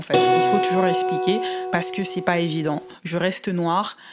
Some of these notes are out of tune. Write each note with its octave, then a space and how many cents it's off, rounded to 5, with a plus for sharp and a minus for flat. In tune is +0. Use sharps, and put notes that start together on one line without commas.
F#4 +0 B4 -20